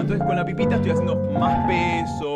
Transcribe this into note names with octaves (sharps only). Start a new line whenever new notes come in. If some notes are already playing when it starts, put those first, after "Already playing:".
Already playing: D3 F3 G#3 C4
F5
G2 D3 F#3 A#3 B4
B4
C5
E2 C#3 F#3 A#3 F5
G#5
A5
G#5
A5
G#5